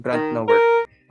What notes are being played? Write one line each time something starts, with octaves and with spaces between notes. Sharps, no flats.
D#3
A#4